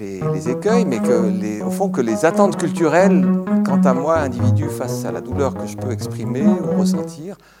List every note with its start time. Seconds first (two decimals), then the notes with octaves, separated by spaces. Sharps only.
0.21 D#3
0.46 E3
0.68 F#3
0.92 G#3
1.04 E3
1.15 F#3
1.60 F#3
2.08 G#3
2.31 G#3
2.44 E3
2.53 F#3
2.77 E3
3.00 F#3
3.23 F#3
3.47 G#3
3.69 F#3
3.93 E3
4.15 F#2
4.39 G#2
4.62 A#2
4.85 B2
5.09 A#2
5.32 F#2
5.56 G#2
5.78 G#2
6.01 A#2
6.24 B2
6.41 G#3
6.47 F#3
6.63 E3
6.71 F#3
6.94 E3